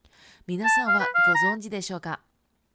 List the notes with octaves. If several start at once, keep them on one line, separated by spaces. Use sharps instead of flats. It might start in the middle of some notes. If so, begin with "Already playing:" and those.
A5
F5
B4
F5
A#5